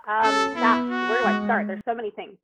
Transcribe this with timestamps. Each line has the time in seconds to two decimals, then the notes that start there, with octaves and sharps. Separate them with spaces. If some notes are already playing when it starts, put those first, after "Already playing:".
0.22 C#4 A4
0.55 B3 E4
0.90 F#4
1.23 G#3